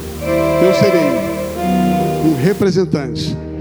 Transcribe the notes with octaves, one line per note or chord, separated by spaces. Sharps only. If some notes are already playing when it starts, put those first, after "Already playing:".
G3 E4 C5 D5
F#3 B3 F4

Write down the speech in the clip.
Eu serei um representante,